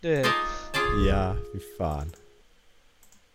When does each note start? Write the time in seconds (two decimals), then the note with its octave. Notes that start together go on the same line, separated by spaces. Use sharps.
0.23 D#4 F4 D5 D#5 G#5 A5
0.74 F4 G#4 D5 A5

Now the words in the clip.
Det, Ja, fy fan.